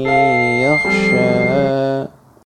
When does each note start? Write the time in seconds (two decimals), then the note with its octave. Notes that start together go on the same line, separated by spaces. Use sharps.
0.05 A4 F5 C7
0.85 F2 G3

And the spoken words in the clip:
يخشى